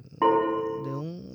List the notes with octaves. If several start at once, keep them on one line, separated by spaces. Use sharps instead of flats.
E4 A4 C5 C6